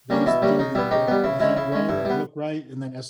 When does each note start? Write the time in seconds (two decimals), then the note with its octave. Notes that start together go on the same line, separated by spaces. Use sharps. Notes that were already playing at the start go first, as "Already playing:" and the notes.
0.10 G3 A#3 C#4
0.26 B2 E4
0.42 G3 A#3 C#4
0.59 C#3 D#4
0.75 G3 B3 E4
0.91 C#3 D#4 G4
1.07 G3 B3
1.24 C#3 E4
1.40 G#3 C#4 E4
1.56 C#3 E4
1.72 G#3 C#4
1.89 G2 E4
2.05 G3 B3